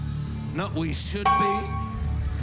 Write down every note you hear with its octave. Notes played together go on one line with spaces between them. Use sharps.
G5 C#6